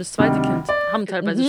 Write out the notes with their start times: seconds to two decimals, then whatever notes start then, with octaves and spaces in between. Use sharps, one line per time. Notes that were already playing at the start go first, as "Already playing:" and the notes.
0.18 D2 C3 D#3 G3
0.69 D5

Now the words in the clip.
das zweite Kind. Haben teilweise mhm.